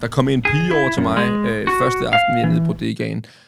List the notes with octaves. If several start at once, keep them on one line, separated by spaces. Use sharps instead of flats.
G#4
E4
F#2
G#3
F#4
F5
E3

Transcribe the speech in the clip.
Der kom en pige over til mig øh, første aften, vi er nede i bodegaen,